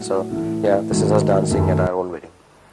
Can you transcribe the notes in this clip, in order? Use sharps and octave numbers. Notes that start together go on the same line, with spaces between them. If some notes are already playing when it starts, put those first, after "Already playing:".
Already playing: A2 F#3 A3 F#5
A2 E3 A3
G#2 D#3 F#3 A3
F#2 D#3 A3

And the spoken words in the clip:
So yeah, this is us dancing at our own wedding.